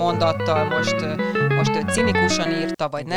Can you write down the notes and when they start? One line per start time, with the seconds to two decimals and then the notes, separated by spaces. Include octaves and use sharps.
0.08 A4
0.14 G#2
0.24 C#5
0.34 G#2
0.40 B4
0.56 F#3 A4
0.71 B4
0.77 A2
0.87 C#5
0.98 F#3
1.19 G#3 B4
1.35 A4
1.40 C#3
1.51 G#4
1.62 G#3
1.67 A4
1.83 F#2
1.88 C#5
1.98 B4
2.04 F#2
2.15 A4
2.25 F#3
2.30 D#4
2.46 F#3 E4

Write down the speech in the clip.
a mondattal most, most ő cinikusan írta, vagy Igen.